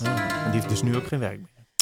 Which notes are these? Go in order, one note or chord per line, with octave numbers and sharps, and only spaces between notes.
G2 F4
E4
D#3 F4
G2
F#3 F#4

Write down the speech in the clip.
En die heeft dus nu ook geen werk meer.